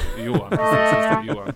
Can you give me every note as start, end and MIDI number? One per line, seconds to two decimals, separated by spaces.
0.56 1.16 57
0.56 1.05 75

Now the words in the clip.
eh, Johan, precis. Just det, Johan.